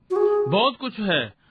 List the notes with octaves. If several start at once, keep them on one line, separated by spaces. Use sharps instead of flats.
F#4
G#4